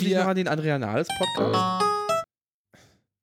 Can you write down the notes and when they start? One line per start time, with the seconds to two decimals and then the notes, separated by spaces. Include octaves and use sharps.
1.10 G5
1.23 A#5
1.37 A1
1.54 F#3
1.80 G#4
2.09 E5